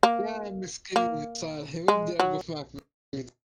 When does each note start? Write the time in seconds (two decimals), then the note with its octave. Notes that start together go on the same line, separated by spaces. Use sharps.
0.03 A#3
0.96 A#3
1.88 G#3
2.20 F#3